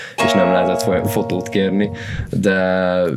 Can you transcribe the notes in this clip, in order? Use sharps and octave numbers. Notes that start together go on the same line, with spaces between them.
A#3 C#5 E5 G#5